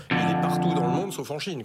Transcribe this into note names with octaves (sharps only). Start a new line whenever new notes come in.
F2 D3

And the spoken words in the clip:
Il est partout dans le monde, sauf en Chine.